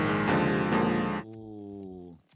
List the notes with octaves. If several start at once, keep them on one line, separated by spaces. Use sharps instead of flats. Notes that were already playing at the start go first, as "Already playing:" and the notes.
Already playing: A#1 G#2 D#3
G#3
D#2 D3 F3 G#3
D#2 D3 F3 G#3 A#3